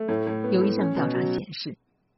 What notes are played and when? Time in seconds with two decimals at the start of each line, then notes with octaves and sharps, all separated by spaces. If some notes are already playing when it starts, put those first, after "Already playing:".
Already playing: A3
0.08 A2
0.27 A2
0.44 B3
0.61 A2
0.79 C#4
0.96 B2
1.14 F#3